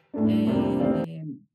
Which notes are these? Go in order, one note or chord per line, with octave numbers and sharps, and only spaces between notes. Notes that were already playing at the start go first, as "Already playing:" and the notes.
A2 A3 D4
C3 G3 A#3 D4
D#3 A3 C4 D5 F5